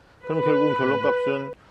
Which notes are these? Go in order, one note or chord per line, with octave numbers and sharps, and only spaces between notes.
B4